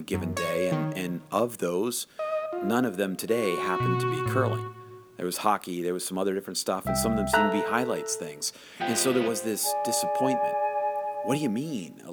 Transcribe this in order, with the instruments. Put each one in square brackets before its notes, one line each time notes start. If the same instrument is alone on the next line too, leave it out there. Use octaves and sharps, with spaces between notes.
[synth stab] F#2
C#5
D#3
[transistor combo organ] D#5
F4
[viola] F#4
[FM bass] B2
A2
[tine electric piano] C2 E5 G5
[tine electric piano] A4 [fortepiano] E5 A#5 F#6
[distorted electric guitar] G#3 B3 [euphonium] F4 [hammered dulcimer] G4 C5 [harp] G5
[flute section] G#4 D5 G#5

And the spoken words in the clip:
given day, and, and of those, none of them today happened to be curling. There was hockey, there was some other different stuff, and some of them seemed to be highlights things. And so there was this disappointment. What do you mean a